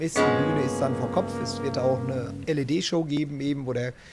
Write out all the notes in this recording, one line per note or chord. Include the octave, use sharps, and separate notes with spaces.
G2 C#3 F3 G#3 A#3 B3 C#4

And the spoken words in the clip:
ist. Die Bühne ist dann vor Kopf. Es wird da auch eine LED-Show geben, eben, wo der